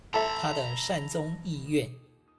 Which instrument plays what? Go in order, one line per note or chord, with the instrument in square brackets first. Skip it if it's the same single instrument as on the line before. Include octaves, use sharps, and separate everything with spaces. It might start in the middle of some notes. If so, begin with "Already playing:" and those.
[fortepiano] A4 E5 [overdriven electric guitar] A#5 B5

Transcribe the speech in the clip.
他的善终意愿